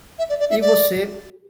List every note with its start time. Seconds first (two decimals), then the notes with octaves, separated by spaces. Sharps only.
0.18 E5
0.29 D5
0.39 D5
0.49 E5
0.61 D5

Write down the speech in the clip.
E você